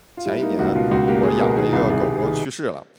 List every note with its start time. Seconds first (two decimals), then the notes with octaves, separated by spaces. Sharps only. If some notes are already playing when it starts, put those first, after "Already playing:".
0.17 F4
0.26 G3 E4
0.42 A#3 D#4
0.59 C#2 F#4
0.75 B2 F4
0.91 C#2 F#4
1.08 A#3 G4
1.23 A#3 G#4
1.40 B2 A#4
1.57 D#3 G#4
1.73 C2
1.90 C2 G#4
2.03 C2 G4
2.17 G#4
2.22 D#3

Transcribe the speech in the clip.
前一年，我养的一个狗狗去世了。